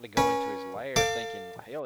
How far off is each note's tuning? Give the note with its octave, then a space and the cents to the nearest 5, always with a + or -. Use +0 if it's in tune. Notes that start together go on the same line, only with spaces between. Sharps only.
C#4 +0 B4 -40
A4 +35 F5 -5 D6 +0